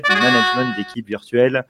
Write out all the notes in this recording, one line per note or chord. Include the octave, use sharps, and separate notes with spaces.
D5
F#4
G#4
F#4